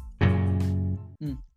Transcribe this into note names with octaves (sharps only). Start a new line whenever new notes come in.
F#2 A#2 C#3